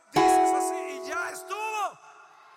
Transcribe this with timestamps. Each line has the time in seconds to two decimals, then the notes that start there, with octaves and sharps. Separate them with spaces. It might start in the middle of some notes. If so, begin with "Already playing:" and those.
0.16 E4 F#4 G#4